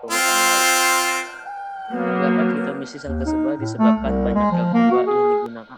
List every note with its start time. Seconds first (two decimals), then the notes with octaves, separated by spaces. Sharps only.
0.11 C4 F4
1.92 F#3 A#3 B3
3.07 D#2
3.26 D#4
3.60 A2
3.78 A3
3.99 C2
4.35 G#3
4.52 F3
4.74 A#3
4.91 F#4
5.06 G#4